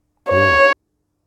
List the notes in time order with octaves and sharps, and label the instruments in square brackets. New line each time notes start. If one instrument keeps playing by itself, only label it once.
[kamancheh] C#5